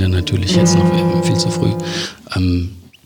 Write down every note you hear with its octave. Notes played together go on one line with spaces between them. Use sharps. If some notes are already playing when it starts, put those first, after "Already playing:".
Already playing: D#2 D3
F#3
G2 E3 F3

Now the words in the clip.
ja natürlich jetzt noch viel zu früh. Ähm,